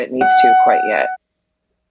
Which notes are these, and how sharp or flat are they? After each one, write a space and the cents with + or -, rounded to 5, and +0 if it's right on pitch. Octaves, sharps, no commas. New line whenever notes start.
F#5 +15